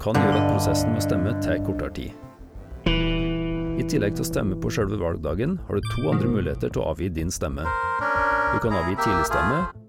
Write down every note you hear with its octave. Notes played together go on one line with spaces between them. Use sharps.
G2 D3
D4 D#5
D#1 E3
A2 D6 G6
G#2 B2 D#3 F3
A#4 C5
C#4 D4 A#4
E4 G#4 A#5
A#3 G4 E5
A3 F4 G#4
C5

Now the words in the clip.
kan gjøre at prosessen med å stemme tar kortere tid. I tillegg til å stemme på selve valgdagen, har du to andre muligheter til å avgi din stemme. Du kan avgi tidligstemme